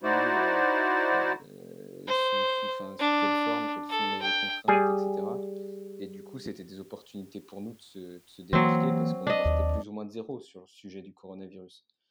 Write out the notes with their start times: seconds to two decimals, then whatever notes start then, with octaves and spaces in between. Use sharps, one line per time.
0.03 D#4 E4 F#4 C5 D5
2.07 C5
2.99 D4
3.90 A4
4.22 G5
4.68 G3 G#4 G#5
8.53 E3 F#3 A#3 C4
9.27 D4 D#5
9.45 D#2